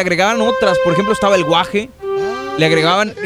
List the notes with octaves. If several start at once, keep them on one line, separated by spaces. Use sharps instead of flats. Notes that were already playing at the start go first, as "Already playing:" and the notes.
C5
G4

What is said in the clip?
agregaban otras. Por ejemplo, estaba el guaje. Ah, Le agregaban,